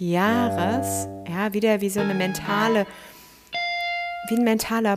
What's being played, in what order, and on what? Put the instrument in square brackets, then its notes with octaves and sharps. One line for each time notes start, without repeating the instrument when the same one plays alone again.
[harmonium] G2
[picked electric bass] D#3 G#3 D4 [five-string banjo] A4 A#4 [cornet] G#5
[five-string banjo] F#3 [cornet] C4 [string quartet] D#4 E4
[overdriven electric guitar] F5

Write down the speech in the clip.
Jahres, ja, wieder wie so eine mentale, wie ein mentaler